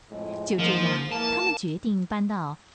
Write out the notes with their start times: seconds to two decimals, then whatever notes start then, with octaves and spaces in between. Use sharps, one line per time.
0.10 F2 A2 G#3
0.59 G#2 F3 A#3
1.12 E3 A#3 A5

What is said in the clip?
就这样，他们决定搬到